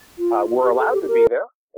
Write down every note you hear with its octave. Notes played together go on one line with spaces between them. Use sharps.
F4
G4
A4
G4
A#4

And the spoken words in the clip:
Uh, we're allowed to be there.